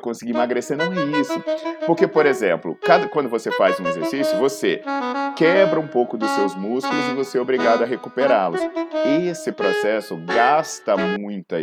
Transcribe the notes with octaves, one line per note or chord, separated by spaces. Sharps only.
D#4
B4
C#5
B4
E4
D#4
E4
D#4
E4
F#4
G#4
B4
C#5
C#5
E4
D#4
C#4
B3
C#4
C#4
D#4
C#4
C#4
B3
E3 G#3 B3
B3
C#4
F#4
E4
E4
D#4
G#4
C#4 F#4 A4
C#4 E4 G#4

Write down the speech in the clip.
conseguir emagrecer. Não é isso. Porque, por exemplo, cada, quando você faz um exercício, você quebra um pouco dos seus músculos e você é obrigado a recuperá-los. Esse processo gasta muita